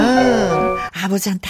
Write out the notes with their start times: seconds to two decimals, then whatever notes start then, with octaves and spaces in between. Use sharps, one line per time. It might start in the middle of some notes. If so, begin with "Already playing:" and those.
0.17 C3 B4 C#5 F5 F#5
0.50 F#3 D6